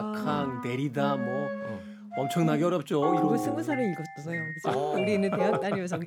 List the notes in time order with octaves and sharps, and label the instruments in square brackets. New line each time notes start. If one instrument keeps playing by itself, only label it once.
[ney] B3
[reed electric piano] G#3 [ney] C#5
[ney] F5
[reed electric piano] A3 A#3 D4
[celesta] D#4 G#4 C5 F#5 G5 C#6
G5 A6 C7
A#6 C7
G4
D#5 D7 F7
G4 A4 C5 G#5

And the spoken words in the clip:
라캉, 데리다 뭐 엄청나게 어렵죠. 이런 그거 스무 살에 읽었어요. 그죠? 어. 우리는 대학 다니면서